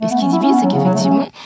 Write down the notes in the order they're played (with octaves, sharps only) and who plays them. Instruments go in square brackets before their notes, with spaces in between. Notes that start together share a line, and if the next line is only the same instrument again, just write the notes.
[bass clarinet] A3
B3
C#4
E4
C#4
B3
F#3
C#3
F#3
A3
C#4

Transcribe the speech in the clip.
Et ce qui divise, c'est qu'effectivement,